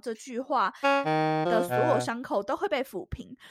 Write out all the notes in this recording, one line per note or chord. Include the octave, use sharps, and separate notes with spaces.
C#4
D#3
F3
B2